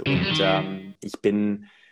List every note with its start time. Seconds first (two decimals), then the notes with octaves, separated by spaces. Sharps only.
0.07 C#3
0.15 F2
0.23 G3
0.31 D#3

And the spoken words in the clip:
Und ähm, ich bin